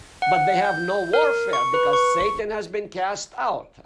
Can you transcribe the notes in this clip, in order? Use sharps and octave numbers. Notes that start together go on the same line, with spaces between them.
F#5
G6
A#4
C#6
B4
C#6